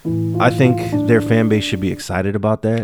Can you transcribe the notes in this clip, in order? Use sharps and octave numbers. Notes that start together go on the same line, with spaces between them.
A2 E3 E4
F4
F4
D4